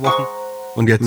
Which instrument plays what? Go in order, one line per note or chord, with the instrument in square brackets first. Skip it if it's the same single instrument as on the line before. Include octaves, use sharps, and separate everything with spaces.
[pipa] G#3 C#6 [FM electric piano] C5 F#5 A#5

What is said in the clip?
Wochen und jetzt hm.